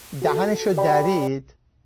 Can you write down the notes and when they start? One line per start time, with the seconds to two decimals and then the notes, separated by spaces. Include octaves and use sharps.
0.22 F#4 A4
0.77 G4 D5 G5 B5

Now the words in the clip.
دهنش رو درید